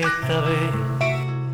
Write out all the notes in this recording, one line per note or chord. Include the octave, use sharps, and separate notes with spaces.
D6 F#6 A#6
E5 D7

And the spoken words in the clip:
esta vez